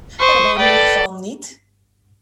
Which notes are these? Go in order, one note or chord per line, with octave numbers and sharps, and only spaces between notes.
C5 C#6 D#6
A4 B4 D5 G5